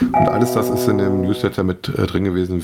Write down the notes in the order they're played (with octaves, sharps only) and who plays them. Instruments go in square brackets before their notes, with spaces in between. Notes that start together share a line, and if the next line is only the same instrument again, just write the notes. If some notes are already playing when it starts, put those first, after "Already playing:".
[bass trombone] B2 [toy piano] E5 F5 G#5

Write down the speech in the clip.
Und alles das ist in dem Newsletter mit äh, drin gewesen.